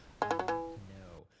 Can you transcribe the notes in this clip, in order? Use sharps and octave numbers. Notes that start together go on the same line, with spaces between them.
G#3
E3
F#3
E3